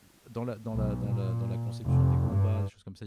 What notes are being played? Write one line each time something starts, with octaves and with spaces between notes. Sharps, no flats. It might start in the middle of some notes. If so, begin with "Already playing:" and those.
B1
A#2
F1
G2